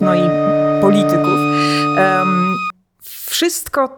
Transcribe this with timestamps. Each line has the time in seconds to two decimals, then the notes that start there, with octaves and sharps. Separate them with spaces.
0.01 D3 D#5
1.24 D#6